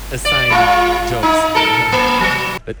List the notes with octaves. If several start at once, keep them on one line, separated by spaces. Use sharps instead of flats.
D5
G#3 F4
D#4
A4 A#4
A#3
F#3